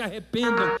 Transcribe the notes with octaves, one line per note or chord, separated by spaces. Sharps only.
A#3 A#4
F#3